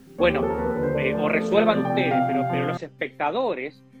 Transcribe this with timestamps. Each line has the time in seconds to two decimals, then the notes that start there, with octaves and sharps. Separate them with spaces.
0.18 D#2 C#5
0.29 G4
0.36 F3 G#4
0.43 A4
0.50 A#4
0.58 D#2 B4
0.70 B4
0.76 D3
0.83 C5
0.95 A3 D5
1.14 F3
1.35 A3
1.54 F3
1.72 C3 D5
1.85 G5
1.92 C3
1.97 G5
2.11 C3 F5
2.30 C3
2.49 F3